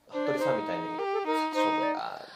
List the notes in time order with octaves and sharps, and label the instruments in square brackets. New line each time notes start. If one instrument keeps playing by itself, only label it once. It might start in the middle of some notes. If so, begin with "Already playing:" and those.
[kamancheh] D4 [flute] C5
[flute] D5
[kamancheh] D#4 [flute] C5
[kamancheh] G4 [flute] A#4
[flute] A4
[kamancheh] D#4 [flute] A#4
[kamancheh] D#4 [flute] C5
[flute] C5
D5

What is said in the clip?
服部さんみたいに殺処分が。